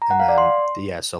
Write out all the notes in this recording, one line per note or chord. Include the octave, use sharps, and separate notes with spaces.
A#5
F#5
F5
D5
C6